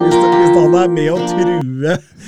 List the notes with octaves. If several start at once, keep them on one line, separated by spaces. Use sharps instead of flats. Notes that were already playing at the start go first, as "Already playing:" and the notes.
Already playing: F3 A#3 D4 G4
F4 A#4
G4
F3 A#3 D4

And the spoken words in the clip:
Hvis, det, hvis han er med å true